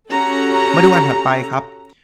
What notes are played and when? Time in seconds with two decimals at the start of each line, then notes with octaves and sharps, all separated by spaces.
0.11 C#4 F#4 G4 A4 A#5